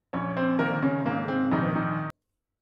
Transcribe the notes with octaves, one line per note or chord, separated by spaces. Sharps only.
A#1 C#4 C#5
C4 C5
D#3 A#3 A#4
C#3 C#4
G#2 A#3
C4
A#1 D#3 D#4
D#3 D#4